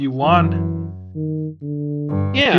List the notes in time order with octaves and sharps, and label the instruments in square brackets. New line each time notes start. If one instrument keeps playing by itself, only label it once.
[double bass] F#2 [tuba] E3
[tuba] D#3
D3
[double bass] G2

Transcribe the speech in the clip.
you won. Yeah.